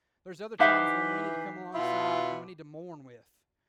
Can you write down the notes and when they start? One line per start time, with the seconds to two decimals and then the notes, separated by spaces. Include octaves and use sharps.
0.60 E3 D#4 G4 B4 C5 E5 F#5
1.74 B2 E4 F4